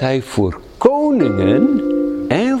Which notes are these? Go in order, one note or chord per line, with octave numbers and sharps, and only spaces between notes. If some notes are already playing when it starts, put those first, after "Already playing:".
D4 F4 B4 C5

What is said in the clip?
hij voor koningen en